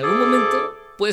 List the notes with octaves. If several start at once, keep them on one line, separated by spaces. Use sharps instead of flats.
D2 G#4 A4 D6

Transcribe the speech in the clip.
algún momento puede